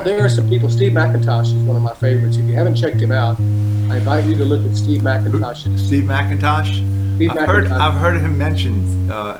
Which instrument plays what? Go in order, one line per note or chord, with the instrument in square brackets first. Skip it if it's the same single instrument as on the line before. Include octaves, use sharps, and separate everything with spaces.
[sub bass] B2
A#2
A2
A#2
A#2
A2
G#2
G2
F#2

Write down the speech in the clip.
there are some people. Steve McIntosh is one of my favorites. If you haven't checked him out, I invite you to look at Steve McIntosh's Steve McIntosh. Steve I've heard McIntosh, I've heard him mentioned uh,